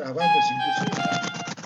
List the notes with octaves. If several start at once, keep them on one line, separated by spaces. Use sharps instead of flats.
G#5
G5
F5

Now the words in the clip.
las bandas, inclusive